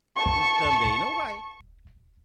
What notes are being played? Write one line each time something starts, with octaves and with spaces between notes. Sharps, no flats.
A5 C#6